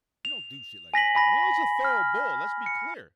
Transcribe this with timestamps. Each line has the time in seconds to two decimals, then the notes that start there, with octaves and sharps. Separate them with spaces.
0.25 F7
0.94 G#5 A#6 B6 F#7
1.15 G#5 B5 A#6
1.85 F6
2.66 C#7